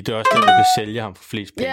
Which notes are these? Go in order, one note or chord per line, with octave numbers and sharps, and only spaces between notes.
C5
E5
D5
D#5
F#5